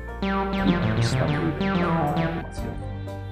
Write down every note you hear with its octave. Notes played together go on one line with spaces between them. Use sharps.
G3
G3
F3
A2
A#2
C3
D3
G3
F3
E3
D3
E3